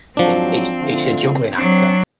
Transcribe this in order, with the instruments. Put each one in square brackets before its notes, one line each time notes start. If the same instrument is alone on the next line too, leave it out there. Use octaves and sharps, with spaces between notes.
[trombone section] G#2 F#3 [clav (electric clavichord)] F3 D4 [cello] C4
[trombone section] D3 A3 F4
[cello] F#3 D4 [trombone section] C4